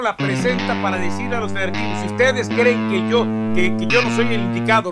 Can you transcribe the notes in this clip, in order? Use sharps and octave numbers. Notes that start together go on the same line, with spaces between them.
C#3
C3
F#2
F#2
G2
G#2
A2
C3
B2
A#2